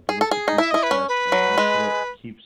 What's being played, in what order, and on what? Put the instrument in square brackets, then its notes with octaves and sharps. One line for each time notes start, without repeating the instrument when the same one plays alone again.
[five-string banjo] G#4
A4
G#4
D#4
[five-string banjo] E4 [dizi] E5
[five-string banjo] E4 [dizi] D#5
[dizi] B4
[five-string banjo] C#4
[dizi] B4
[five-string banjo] F#3
G#3